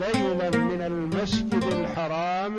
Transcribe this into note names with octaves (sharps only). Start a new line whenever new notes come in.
C4
A#3
G3
A3
A#3
C4
D4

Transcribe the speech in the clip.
ليلا من المسجد الحرام